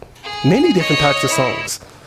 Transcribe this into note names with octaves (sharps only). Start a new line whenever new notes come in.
G#4
C#5 D#5
E4